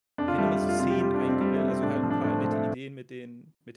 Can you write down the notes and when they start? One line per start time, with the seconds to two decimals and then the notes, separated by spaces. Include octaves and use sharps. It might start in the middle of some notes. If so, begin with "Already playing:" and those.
0.18 F2 D4
0.28 F4
0.38 G3 A3
0.49 A3
0.60 F2
0.69 F4
0.79 C3 F4
0.90 G4
1.00 G3 F4
1.14 D4
1.21 F2
1.28 C4
1.41 G3
1.55 A3
1.63 C3
1.70 C4
1.83 A2 D4
1.96 C4
2.03 F3
2.10 D4
2.24 A2 D4
2.38 C4
2.45 F3
2.51 A3